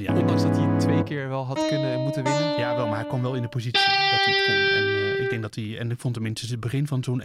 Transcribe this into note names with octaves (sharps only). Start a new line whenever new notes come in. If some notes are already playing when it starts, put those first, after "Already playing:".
G#2 E3 B3 C#4
D#4
D4
G4 G5